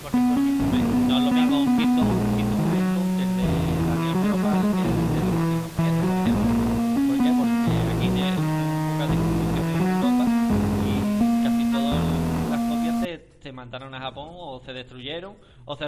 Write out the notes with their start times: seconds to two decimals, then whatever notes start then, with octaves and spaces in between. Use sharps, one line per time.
0.14 B3
0.37 C#4
0.60 G#1 F#2 C#3 C#4
0.72 B3
0.82 A#3
0.93 B3
1.31 B3
1.49 C#4
1.67 B3
1.78 A#3
1.84 B3
2.01 A#1 A#2 G#3
2.11 F#3
2.20 G#3
2.59 D#3
2.65 E3
2.72 F#3
3.43 F#1 E2 C#3 E3
3.79 E3
4.15 F#3
4.24 G#3
4.34 F#3
4.44 G#3
4.53 F#3
4.63 G#3
4.73 F#3
4.84 B1 A#2 E3
4.97 E3
5.09 D#3
5.22 F#3
5.31 E3
5.79 E3
6.03 F#3
6.26 G#2 A#3
6.30 A#1
6.36 G#3
6.44 A#3
6.97 C#4
7.20 B3
7.44 A#3
7.67 A#1 A#2 E3
8.03 F#3
8.38 D#3
9.09 A#1 G#2 E3
9.75 E3
9.80 F#3
10.03 B3
10.27 A#3
10.50 G#1 F#2 C#3 G#3
11.21 A#3
11.92 E1 E2 B2